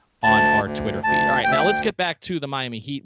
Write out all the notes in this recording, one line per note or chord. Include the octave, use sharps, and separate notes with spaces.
D2 A5
D2
D2 A5
D2 G5
E5
G5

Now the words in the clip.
on our Twitter feed. All right, now let's get back to the Miami Heat.